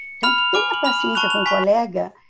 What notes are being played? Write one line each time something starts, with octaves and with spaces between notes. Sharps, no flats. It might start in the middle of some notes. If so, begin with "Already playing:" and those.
Already playing: C#7
B5 F6 F7
F7
G#5 D6 F6
F#7
B5 F6 F7
F#7
A5 C#6 F#6 F7
F7
G#5 C#6 B6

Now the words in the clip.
Então, tenha paciência com o colega